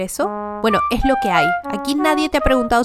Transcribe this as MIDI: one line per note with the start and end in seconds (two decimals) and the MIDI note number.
0.22 0.62 56
0.70 0.89 86
1.02 1.32 79
1.34 1.58 77
1.64 1.93 61
1.98 2.27 66
2.40 2.66 75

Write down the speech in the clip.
eso? Bueno, es lo que hay. Aquí nadie te ha preguntado